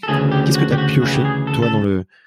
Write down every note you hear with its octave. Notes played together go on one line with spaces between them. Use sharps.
A4
D2 C#3 E3 G#4
G4
F#4
G4
F#4
D2 C#3 E3 F#4
G4
G#4
A4
A4